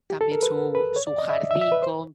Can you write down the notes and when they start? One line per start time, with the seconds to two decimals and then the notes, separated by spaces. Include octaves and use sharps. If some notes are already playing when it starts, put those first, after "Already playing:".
0.10 G4
0.21 A4
0.32 A#4
0.43 B4
0.75 B4
0.96 C#5
1.07 D5
1.18 D#5
1.29 E5
1.51 E5
1.61 E5
1.72 B4
1.83 C5